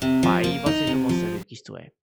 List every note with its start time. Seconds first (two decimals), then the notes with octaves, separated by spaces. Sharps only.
0.02 C3
0.23 F3
0.44 A#3
0.66 D#4
0.87 C3
1.09 F3